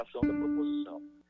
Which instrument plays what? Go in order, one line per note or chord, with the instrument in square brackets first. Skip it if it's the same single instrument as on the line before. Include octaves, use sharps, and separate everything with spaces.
[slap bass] D4